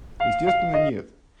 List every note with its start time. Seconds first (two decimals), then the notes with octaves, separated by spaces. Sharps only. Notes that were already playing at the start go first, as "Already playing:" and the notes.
0.20 F5
0.47 F5
0.74 D#5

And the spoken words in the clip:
Естественно, нет.